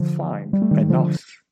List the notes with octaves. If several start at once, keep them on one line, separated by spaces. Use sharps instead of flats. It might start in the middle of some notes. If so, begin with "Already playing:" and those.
Already playing: D3 F3
G3
A3
D#3 G3
D3 F3